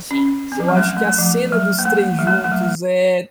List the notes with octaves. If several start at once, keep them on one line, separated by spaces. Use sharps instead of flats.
C#4
C4
F3
F#3
A3
A3
A3
F3
F#3
A#3
A3
F#3
A3
A3
F#3